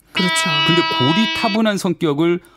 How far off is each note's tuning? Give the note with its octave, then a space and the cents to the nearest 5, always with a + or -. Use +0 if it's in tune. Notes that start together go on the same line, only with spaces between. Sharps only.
E4 -25